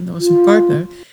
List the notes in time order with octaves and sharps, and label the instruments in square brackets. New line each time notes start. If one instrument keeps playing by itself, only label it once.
[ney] F4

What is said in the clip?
En er was een partner